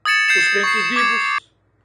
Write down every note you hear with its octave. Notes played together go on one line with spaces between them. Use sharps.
D#6 G#6 A6 C#7 E7
G6 C7 E7
C#6 C7
D6 G#6 C#7